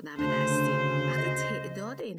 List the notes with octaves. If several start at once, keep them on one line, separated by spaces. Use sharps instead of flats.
D2 C#3 D4 C5
D#5